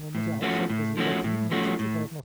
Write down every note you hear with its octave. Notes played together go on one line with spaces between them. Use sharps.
A2
F3 A3 C#4 F#4
A2
F3 A3 C#4 F#4
A2
F3 A3 C#4 F#4
A2